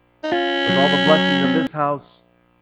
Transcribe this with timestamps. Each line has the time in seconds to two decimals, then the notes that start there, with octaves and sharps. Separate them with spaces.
0.23 D#4
0.32 C#4 F4
0.69 F#3
1.06 F#3
1.44 C4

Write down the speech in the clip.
With all the blessings of this house,